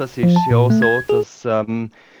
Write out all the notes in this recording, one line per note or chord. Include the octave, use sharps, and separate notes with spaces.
F3
A5
A#2
A3
G#6
G#4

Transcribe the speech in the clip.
Es ist ja so, dass ähm,